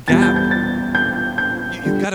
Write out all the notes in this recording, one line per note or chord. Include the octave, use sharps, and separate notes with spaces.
E2 B2 G3 A6
G6
G6
A6
G6
G6
D3 G3